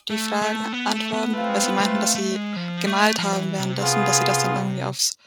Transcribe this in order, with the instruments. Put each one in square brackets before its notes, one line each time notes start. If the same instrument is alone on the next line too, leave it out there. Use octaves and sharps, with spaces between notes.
[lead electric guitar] A3
A3
B3
A3
B3
[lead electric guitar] A3 [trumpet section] C4 F4 B4 F5
[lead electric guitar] G#3
B3
A3
A3
A3
G#3
F3
A3
F3
E3
C3
[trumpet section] B3 F4 G#4